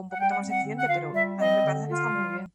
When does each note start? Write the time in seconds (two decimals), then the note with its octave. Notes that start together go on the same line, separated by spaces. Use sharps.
0.11 G3 F#5
0.20 G5
0.30 F#5
0.37 C4
0.49 F#5
0.62 D3
0.79 F#5
0.87 F4 F5
1.12 G3 E5
1.38 C4 D#5
1.63 D3
1.88 F4
2.13 G3